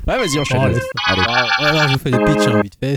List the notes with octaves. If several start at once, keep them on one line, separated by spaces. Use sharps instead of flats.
C6
C5
G#5 B5 C#6 D#6 F#6
G5 A5 D6 F6 F#6 G#6
G#3 D#4 G#4 C5